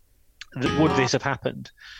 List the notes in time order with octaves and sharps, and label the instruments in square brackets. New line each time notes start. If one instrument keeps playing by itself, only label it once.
[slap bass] F2 G#2 D#3 [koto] G#4
[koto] F#3 G3